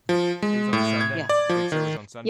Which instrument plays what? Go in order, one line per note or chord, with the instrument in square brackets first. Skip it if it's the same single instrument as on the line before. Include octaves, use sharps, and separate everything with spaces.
[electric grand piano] F3
G#3
A2
G#6
D5
F3
D#3